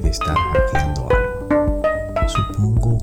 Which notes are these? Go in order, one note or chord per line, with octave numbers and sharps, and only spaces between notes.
D#6
C6
C5
G5
B4
D4
D#5
E5
D#6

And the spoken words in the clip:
de estar hackeando algo. Supongo